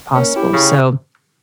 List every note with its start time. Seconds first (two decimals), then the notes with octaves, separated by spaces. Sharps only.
0.14 A#3 C#4
0.35 E4 G4
0.53 C#3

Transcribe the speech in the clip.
possible. So,